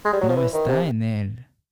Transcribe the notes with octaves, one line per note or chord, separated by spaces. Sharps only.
G#3
G3
F#3
F3
E3
D#3
C3